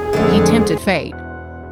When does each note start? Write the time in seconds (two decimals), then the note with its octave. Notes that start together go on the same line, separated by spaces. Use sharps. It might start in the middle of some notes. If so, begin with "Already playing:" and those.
Already playing: G#4
0.13 F2 D3 G#3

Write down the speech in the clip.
he tempted fate.